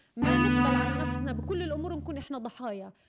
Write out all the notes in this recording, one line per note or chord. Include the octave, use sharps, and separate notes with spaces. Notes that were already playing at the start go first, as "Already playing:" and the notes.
E2 D3 A3 B3 D4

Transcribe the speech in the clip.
ما نقبل على نفسنا بكل الأمور نكون إحنا ضحايا.